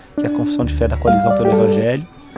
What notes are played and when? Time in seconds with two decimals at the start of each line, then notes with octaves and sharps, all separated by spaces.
0.18 D4
0.63 D2
1.07 G3 F5
1.30 D5
1.45 G4
1.52 G3 A4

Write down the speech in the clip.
que é a confissão de fé da coalizão pelo Evangelho,